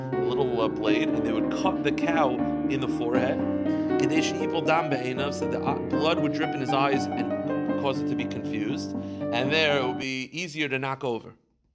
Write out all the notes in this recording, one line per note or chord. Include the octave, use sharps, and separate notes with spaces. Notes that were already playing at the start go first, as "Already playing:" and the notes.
Already playing: C3
D2 F#4
D2
D#3
D2 D#4
D4
D2
C4
D#3
C4
D#2 D4
D#3
D4
D#2
D#2 D4
D#3
D#3
G2 C4
G2 D4
D#3 D#4
D#3 F#4
D#4
F#4
G2 G4
D#3 A#4
D#3 D#5
F#5
D#5
D#3 F#5
F#2 D5
D#3 A#4
F#2 A4
D#3 C5
D3 D#5
D3 F#5
D3 G5
G2 F#5
F#5
G2
D#5
D3
C5
G2 C5
D3
G2
D3
G2
G2
D3 D5
G2
D3 G5
F#5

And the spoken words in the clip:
a little uh, blade, and they would cut the cow in the forehead so the uh, blood would drip in his eyes and cause it to be confused, and there it would be easier to knock over,